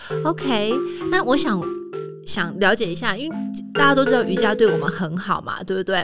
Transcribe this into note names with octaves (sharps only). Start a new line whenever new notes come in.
D#3 G4 A4
F#4 G#4
G#3 C#4
F4 G4
D#3 E4 F#4
E4 F#4
G#3 C#4
F4 G4
D#3 G4 A4
G#3 C#4
E3
G#3 C4
E3 G#4 A#4
A4 B4
G#3 C4
A4 B4
E3 G#4 A#4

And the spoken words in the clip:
OK，那我想。想了解一下，因为大家都知道瑜伽对我们很好嘛，对不对？